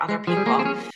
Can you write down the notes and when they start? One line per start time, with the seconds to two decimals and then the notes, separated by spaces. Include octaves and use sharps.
0.09 G#3
0.27 F3 G#4
0.37 G3
0.46 A#3
0.59 C4
0.65 C#4